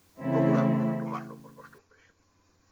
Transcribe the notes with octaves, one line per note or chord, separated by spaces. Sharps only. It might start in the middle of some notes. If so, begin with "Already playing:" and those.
C#3 E3 A3 C4 E4